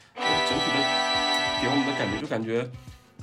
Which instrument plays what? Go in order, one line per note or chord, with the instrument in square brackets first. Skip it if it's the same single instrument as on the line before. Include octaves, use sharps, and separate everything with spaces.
[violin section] B3 D4 G4 E5 G5 B6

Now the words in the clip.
那是整体的。给我们的感觉就感觉